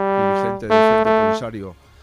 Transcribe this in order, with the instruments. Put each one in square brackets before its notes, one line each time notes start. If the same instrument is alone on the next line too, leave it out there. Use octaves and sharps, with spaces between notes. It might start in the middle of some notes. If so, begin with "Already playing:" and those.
Already playing: [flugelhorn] G3
A3
A3